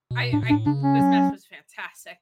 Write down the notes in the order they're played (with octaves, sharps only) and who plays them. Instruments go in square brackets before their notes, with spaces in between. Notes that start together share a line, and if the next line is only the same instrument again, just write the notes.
[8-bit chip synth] B2
[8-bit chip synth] A2 [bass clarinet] D4
[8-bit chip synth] B2
[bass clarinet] D4
[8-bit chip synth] A2
[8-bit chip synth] C#3 [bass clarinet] D4
[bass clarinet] C#4
[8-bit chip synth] F#3